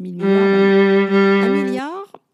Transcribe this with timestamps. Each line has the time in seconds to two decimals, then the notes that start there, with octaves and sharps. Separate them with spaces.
0.22 G3
1.10 G3